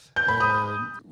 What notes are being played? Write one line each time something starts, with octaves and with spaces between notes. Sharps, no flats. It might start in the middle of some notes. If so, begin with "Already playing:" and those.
G6
B5
D#6